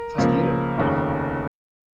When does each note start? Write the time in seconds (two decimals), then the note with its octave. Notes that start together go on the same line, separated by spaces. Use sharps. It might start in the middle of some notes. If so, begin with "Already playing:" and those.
Already playing: A#4
0.18 C#2 C#3 F3 A#3
0.78 F1 D#2 C#3